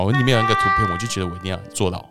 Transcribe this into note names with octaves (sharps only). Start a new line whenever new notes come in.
F#4
G4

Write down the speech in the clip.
我里面有一个图片，我就觉得我一定要做到。